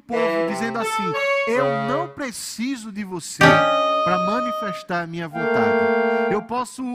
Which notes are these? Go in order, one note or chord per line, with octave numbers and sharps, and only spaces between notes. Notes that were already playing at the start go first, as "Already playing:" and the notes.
E3
C3
A4
C#5
C#3
C#4 D4 G4 D#5
A3 A#3 F5 G5